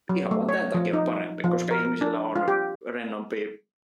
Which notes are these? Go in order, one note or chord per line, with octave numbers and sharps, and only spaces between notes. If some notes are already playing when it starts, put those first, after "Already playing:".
F#3
A3
C#5
F3
D#4
F3
A#4
D4
F4
G4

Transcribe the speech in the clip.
ihan vain tämän takia parempi, koska ihmisillä on rennompi